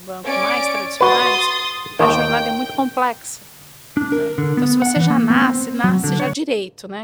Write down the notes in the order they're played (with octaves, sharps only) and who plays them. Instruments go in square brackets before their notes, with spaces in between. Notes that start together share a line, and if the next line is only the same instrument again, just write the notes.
[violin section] C#4 D5 D7
[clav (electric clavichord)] F#4 B4 [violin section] C6 D#6 A6
[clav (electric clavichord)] D#2 D#3 [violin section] G5
[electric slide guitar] D4
A#4
D3
B3
F#5
E3
A#3
B3
C4
F#3
D3
C#5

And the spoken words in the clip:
banco mais tradicionais, a jornada é muito complexa. Tá. Então, se você já nasce, nasce já direito, né?